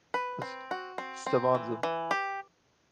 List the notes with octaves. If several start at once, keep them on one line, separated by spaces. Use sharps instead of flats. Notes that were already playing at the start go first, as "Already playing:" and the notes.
B4
C4
F#4
C4
C4
E3
E3
G4